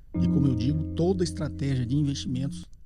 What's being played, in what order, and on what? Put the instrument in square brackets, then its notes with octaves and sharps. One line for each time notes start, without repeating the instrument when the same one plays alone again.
[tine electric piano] F2 F3 D#4